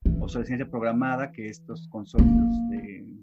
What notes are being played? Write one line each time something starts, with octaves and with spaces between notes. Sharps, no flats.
E3
A#3